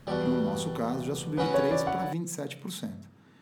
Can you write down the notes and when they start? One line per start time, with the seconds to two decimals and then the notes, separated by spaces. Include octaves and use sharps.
0.07 E2 B2 G3 D5
1.37 C#3 F#3 C#4 F#4 B4
1.54 C#5
1.71 D5
1.87 F#5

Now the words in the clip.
no nosso caso já subiu de 3% para 27%.